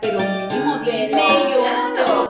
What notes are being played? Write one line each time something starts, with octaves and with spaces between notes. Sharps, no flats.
E5 F5
G4 D5 D#5
D3 D#3 G#4
G4 A#4 F#5 G5
C4 D#4 F4 C#5
C#4 F4 F#4 G#4 B4 D#5